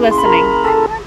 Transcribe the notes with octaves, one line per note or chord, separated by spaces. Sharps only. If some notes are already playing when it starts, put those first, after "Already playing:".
Already playing: A#3 C#4 E4 G#4
C6
B5
A#4 A#5
A4 A5